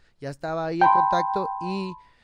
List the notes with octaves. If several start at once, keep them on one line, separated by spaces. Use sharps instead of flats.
G5 A5 B5 C6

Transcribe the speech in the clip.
Ya estaba ahí el contacto y,